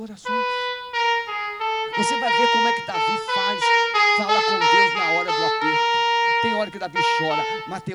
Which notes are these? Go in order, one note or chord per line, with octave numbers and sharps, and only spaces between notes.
B4
A#4
G#4
A4
A#4
A#4
A4
B4
A#4
G#4
A4
A#4
G#4
A4
A#4
A#4
A4